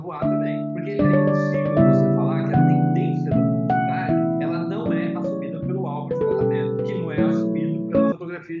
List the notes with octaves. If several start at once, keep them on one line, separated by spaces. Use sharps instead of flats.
D3 A3 D4 E5
D3 G3 D4 D5
C#5
D5
C#5
D5
C#3 G3 B3 E4 E5
C#3 E3 B3 D4 F#5
B2 A3 C#4 E5
F#5
E3 B3 E4 E5
F#3 A3 C#4 E4 D5
C#5
C#3 F#3 B3
B4
A4
G4
B2 G3 C#4 A4
B4
F#3 A3 E4 C#5
A3 C#4 C#5